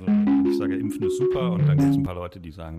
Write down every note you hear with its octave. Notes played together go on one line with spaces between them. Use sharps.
G#3
C#4
F4
C#4
D4
F#4
F#4
F3
D3
C#4